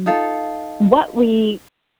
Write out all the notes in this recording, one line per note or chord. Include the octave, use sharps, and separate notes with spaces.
D#4 F4 A4 F5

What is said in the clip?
what we